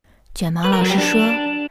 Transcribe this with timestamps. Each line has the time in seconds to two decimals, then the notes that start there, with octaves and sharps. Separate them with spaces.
0.65 B4
0.73 A#4
0.81 F#3
0.90 G4
0.98 D4